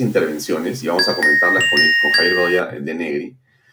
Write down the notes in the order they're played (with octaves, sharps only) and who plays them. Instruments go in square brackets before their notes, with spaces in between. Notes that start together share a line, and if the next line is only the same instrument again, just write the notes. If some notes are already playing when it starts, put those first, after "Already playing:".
[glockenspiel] G#6
A#6
F7
A#6
G#6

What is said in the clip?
intervenciones y vamos a comentarlas con, con Javier Bedoya de Negri.